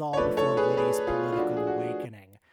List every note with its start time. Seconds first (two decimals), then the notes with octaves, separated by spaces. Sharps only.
0.13 C#5
0.17 F3 A3 D4 B4 D5
0.37 A4 C#5
0.57 G#4 B4
0.77 G#4 B4
1.07 F4 G#4
1.32 F4
1.37 F3 A3 D4 F#4
1.57 G#4
1.67 F#4